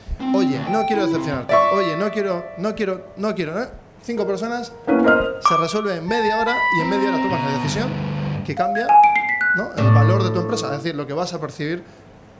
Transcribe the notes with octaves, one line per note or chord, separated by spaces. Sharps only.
C4
D2
G5
E4
C3
D5 E5 C#6
A#4
A#3 B3 C#4 E4 B4
A#4 C5 D#5 F6
D6
A5
B5
C4 A#5
B2
D2 G2
F5
G#6
G#5
D7
C7
B6
F#6
A2 D4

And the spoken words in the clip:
Oye, no quiero decepcionarte. Oye, no quiero, no quiero, no quiero. ¿eh? Cinco personas se resuelve en media hora y en media hora tomas la decisión que cambia ¿no? el valor de tu empresa, es decir, lo que vas a percibir